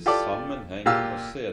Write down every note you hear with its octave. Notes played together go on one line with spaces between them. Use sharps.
F4 G4 A4 D5
A#2 F4 G4 F5 E6